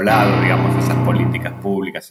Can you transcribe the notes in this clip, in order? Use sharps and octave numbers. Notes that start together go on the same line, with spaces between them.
F#2 B2 C#4 D#4 G4